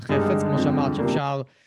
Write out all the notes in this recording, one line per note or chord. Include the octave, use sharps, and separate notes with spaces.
G2 D3 G#3 D#4 G#4
F2 D3 F3
C3 F3 A#3 D4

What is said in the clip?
חפץ, כמו שאמרת שאפשר,